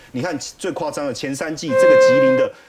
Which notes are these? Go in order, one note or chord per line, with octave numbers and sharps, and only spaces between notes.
C5